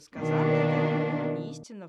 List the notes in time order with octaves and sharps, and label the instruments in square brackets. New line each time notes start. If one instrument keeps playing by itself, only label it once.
[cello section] B2 D#3 A#3 D4